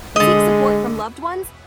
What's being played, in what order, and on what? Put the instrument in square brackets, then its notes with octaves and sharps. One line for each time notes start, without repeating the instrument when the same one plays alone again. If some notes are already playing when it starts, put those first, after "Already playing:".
[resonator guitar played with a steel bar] D3 D#5 [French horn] G#3